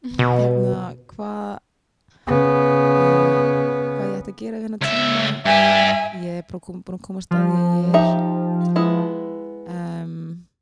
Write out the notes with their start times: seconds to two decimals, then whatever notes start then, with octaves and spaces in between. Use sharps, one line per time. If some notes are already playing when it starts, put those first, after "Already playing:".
0.19 B2
2.27 C#3 B3
4.82 C#2 E5
5.45 G2 G4 E5 G#5
7.31 F3
7.94 D#4 G4 E5
8.76 G#3 B3 E4